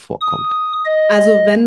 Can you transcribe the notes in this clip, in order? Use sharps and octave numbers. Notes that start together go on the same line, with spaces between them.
D#6
D#5